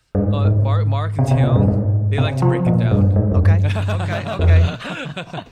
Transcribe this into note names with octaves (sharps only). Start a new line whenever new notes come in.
G2
G#2
G#2
C3
C3
A#2
G2
G#2
C3
F3
A#2
G2
G#2
G2
F2
G2
F2